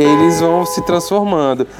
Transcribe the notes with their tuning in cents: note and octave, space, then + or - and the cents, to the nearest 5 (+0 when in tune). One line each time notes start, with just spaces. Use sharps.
G#4 +0 B4 +35